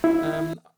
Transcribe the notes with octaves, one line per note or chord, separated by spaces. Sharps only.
E4